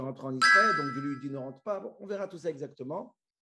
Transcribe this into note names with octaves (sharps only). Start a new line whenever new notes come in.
E6 G6 G#6 B6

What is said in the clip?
rentrer en Israël, donc Dieu lui dit ne rentre pas. on verra tout ça exactement.